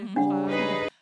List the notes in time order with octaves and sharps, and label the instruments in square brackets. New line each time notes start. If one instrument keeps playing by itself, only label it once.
[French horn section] C#3 G3 [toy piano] D4 F#5
[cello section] D#4 G#4 B4